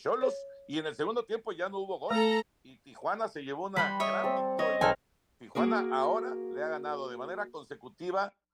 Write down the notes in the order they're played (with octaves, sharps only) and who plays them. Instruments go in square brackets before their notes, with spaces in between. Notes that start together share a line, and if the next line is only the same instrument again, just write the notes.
[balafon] C#5
[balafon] A3 [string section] A4 A#5
[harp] G3 [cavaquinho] B4 B5 C6
[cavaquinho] C#5 D#5 E5
[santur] C4 A4
[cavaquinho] C#5 [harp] D#5
[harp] B1 F6 [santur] C4 F5 [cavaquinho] D#4 A4 G#5
[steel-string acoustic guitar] A#3 F#4 G#4 A#4